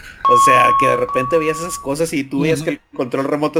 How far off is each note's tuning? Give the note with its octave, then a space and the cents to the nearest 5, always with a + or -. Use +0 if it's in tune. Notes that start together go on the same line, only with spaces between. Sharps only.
C#6 -20
C#6 +30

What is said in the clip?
o sea, que de repente veías esas cosas y tú veías que el control remoto